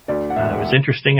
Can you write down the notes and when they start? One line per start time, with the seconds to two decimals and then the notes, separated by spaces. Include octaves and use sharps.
0.08 D2 D5
0.30 F#5
0.36 E1 E5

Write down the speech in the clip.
uh, it was interesting.